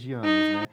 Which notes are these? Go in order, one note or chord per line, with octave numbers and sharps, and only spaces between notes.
D#4